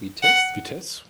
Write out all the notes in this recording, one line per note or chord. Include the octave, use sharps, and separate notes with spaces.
F#5